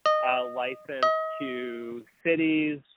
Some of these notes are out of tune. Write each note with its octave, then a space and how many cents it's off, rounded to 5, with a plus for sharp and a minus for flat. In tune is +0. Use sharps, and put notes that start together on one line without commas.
D#5 -20
D#5 +35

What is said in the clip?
uh, license to cities,